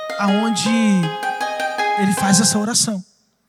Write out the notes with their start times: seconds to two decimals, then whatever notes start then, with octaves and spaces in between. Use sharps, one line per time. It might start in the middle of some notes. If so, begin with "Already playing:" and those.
Already playing: D#5
0.10 F5
0.28 G#4
0.66 C5
1.03 G#4
1.23 G5
1.40 D#5 G#5
1.60 G5
1.78 G#4 G#5
2.17 C5 G5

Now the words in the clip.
aonde ele faz essa oração.